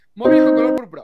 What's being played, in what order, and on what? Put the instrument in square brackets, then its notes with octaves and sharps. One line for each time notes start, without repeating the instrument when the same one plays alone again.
[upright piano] C4 D#4